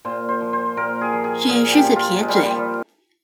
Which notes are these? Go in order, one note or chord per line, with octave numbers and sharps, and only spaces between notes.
A#2 C5
C5
F3
C5
A#2 A#4
G#4
F3
G#4
A#2 G#4
G4
F3
F4
A#2 G#3
G3
G3
F3